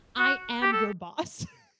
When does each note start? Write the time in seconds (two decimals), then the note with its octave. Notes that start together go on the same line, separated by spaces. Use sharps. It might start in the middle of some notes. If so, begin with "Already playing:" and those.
0.18 F#4
0.62 G4
0.73 A4